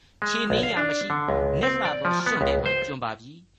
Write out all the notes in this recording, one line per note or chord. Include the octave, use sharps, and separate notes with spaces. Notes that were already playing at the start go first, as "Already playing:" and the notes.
G#3
B1
F5
D4
D3
C#2
C4
D5
F3
B3
C#2
C5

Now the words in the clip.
ခြေနှင်းရာမရှိနက်လှသောရွှွန့်ထဲမှကျွံပါပြီ